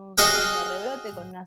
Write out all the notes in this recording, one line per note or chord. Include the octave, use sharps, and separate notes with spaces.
F#4 G#4 D#5 F5 G5